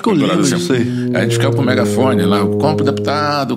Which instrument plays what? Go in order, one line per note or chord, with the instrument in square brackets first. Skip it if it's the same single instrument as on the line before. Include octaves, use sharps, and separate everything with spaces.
[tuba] F3
B2
A#2
G#2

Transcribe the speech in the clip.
que eu lembro disso aí. A gente ficava com o megafone lá, compra o deputado,